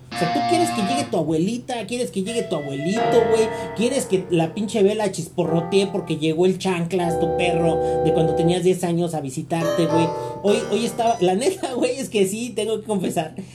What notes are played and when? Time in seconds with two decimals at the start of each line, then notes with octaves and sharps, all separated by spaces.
0.12 A#2
2.27 E5
2.96 F#2 D#3 A3 A#3
5.45 F3 G4
6.99 D#2 B2 G5
9.61 C4 E4 G#4 D5 D#5
9.89 B2 D3 A#4 D#5 A5
10.48 D#2 G3 C5
11.07 B5